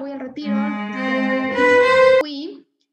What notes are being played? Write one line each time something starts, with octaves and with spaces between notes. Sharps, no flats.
G#3
C4
B4
C5